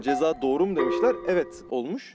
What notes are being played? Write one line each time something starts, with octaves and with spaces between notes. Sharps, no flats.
F#5
F4 G4 G#4 C5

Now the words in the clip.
ceza doğru mu demişler? Evet olmuş.